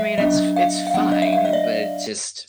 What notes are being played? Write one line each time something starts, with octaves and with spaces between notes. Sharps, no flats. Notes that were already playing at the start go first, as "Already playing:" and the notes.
Already playing: F#3 E5
F#3 B3 D4 D#5
F5
F5
F#3 B3 D4 F#5
D#5
E5
F5
D#5
D5